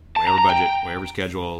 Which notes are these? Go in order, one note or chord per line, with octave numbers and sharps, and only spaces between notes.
A5
A#5
A#5
G5